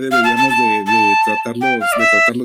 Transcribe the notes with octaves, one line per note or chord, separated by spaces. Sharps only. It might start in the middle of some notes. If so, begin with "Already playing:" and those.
F5
A5
A5
A5
A5
G5
F5
D5
E5